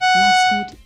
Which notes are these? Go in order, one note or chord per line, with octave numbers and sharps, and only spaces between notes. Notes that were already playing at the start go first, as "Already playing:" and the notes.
Already playing: F#5